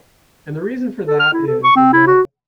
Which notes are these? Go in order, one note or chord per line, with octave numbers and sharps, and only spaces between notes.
A4
F6
E4
A4
C#6
C4
E4
F#4